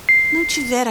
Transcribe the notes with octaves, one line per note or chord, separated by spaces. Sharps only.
C7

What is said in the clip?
não tivera